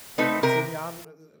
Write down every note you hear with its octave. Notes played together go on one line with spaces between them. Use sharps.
A3 C4 D#4 B4
C3 A#4